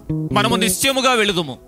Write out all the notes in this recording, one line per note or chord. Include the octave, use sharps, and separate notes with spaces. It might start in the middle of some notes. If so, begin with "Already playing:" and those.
D#3
C3
F#3